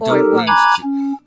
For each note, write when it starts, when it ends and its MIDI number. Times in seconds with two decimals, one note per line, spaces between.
0.10 0.37 63
0.10 0.37 67
0.10 0.37 69
0.10 0.37 70
0.47 0.75 80
0.47 0.75 82
0.47 0.75 83
0.47 0.75 86
0.47 0.75 90
0.47 0.75 92
0.83 1.13 61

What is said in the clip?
Or don't need won't. to.